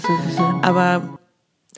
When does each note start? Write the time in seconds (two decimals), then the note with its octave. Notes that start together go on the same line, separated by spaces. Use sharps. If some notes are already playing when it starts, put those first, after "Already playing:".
0.04 B4
0.18 C#3
0.26 E3
0.37 F#5 C#6
0.47 C#3
0.69 B4